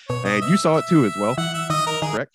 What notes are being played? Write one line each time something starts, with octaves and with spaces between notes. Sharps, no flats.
B2 C#5
D#5
E5
E5
E3 F#5
E5
D#3 D#5
A#4
D#3 G#4